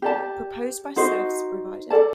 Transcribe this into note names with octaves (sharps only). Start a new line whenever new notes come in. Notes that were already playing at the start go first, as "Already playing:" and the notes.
G4 D5 A5
D#4 F#4 C5 D#5
A4 D5 A5